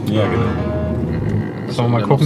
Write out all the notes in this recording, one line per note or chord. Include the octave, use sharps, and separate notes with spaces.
A#2
E2 G#2 C#3 E3 A#3
A#2
B2
G#3
E2 C#3 E3 A#3
G#1 G#2 D#3